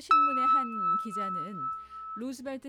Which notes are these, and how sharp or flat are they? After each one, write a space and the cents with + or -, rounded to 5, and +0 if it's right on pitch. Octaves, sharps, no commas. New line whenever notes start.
E6 -15